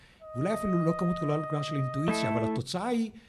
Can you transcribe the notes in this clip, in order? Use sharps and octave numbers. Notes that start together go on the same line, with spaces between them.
D#5
A3 E4 A4